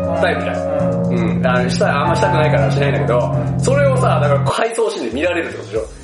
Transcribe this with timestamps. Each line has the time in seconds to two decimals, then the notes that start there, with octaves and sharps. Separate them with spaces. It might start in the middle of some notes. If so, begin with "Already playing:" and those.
Already playing: F#2 F3 C#5 D#5
0.14 F5
0.25 F5
0.35 D#5
0.56 C#5
0.78 C2 A#2 F3 A#3
2.04 F2 C#3 F#3 A#3 A5
2.25 F#5
2.46 F5
2.61 F5
2.68 D#5
3.31 C2 C3 F3 C4
3.95 F5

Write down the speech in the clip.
タイプじゃん。うん。うん。うん。あのしたあんましたくないからしないんだけど、うんそれをさ、だから回想シーンで見られるってことでしょ？